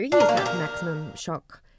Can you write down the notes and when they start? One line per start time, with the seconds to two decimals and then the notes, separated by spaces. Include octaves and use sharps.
0.12 D4
0.20 A#4
0.29 A#3
0.37 G4
0.46 A#4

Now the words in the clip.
use that for maximum shock